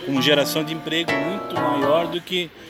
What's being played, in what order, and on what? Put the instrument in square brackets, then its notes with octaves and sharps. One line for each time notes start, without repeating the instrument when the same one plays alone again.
[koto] E3
[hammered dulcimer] A#3 D4
[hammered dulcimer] B2 C#4 F4 [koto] E4 A4 C#5 [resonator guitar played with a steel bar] A#4 E5
[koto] B2 A3 C#4 [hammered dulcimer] B3 D#4 E4
[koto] A3 D5 [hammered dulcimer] C#4